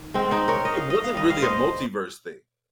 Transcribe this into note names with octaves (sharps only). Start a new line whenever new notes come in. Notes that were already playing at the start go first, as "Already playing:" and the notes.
Already playing: D#3
G#3 C4
C4 D#4
A#4 C#5
D#5
F5
D#5
F5
G2 G3 D#5
F5
C5 D#5